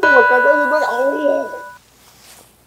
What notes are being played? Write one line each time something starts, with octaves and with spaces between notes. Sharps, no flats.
D5 B5 F#6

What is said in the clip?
tengo acá! ¡No!